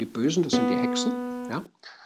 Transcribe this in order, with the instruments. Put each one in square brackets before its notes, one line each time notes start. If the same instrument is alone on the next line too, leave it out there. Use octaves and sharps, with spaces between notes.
[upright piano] B3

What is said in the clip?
die Bösen, das sind die Hexen, ja.